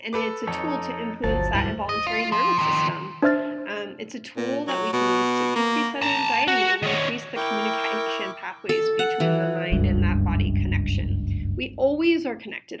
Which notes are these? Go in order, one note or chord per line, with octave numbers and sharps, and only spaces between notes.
A4 B4 D6
F2 D#4 A4 C#5
G1 D2 F3 F#3 C5 A5
E1 D2 G#2 G3 E4 F#7
D#5
F4
F3
D#3 F3
D4 C5 E5 F6 A6
A#2
F#3
B2
A#3
A5 A#5
F#4
D#3 C#4
E4 A#4 G5 C#6 D6
A4
F#5
E3
F#1 C#2 G2